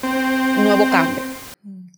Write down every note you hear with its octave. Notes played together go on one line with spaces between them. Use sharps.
C4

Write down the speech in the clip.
nuevo cambio, mm.